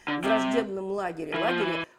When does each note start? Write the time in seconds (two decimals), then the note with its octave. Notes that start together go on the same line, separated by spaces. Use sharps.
0.08 D3
0.24 C3
1.34 E3
1.47 F3
1.61 E3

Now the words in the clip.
враждебном лагере, лагере